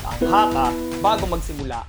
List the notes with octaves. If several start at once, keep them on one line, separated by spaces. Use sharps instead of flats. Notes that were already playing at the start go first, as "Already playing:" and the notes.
B3 E4 B4